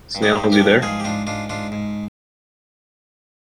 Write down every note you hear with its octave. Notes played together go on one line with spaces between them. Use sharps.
G2
D#4 G4
G2
G4 A#4
F3
G#2 F4 G#4
G4
G#2 D4 F4
G#2 D4 F4
G#2 D4 F4
G#2